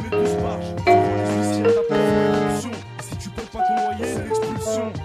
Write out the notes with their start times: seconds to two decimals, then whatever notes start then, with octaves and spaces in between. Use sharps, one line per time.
0.12 G#2 F3 G#4
0.87 G#2 F#4 F5
1.65 A#4
1.90 D3 G#3
3.60 F#5
4.00 C2
4.31 A4
4.66 A3